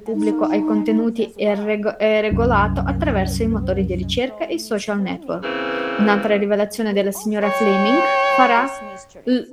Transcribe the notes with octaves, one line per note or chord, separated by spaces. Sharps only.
D#4
C2 F#2
C#3 E3 A#3 C4 B4
C#5 G5